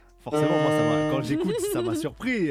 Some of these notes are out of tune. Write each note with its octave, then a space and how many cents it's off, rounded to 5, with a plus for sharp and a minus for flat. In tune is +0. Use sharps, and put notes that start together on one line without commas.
D#3 -30